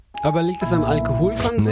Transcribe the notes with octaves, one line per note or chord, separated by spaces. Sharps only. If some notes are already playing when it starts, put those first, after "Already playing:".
G#5
B1 A#2 A#3 E4